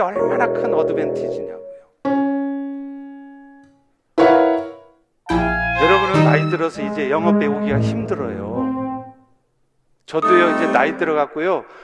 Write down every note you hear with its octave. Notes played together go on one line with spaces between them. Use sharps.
E1 A#4 C#5
C#4
E4 A#4 B4 C#5 F5 F#5
A#1 E4 F5 G5 G#5
C5
D#3 G3 D#4 E6
G#3
G#3
A1
F#2
C4
G3 A3 C4 D#4 D#6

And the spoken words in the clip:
얼마나 큰 어드밴티지냐고요. 여러분은 나이 들어서 이제 영어 배우기가 힘들어요. 저도요, 이제 나이 들어갔고요.